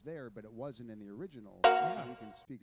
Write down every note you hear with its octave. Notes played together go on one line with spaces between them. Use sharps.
A#3 F#4 F5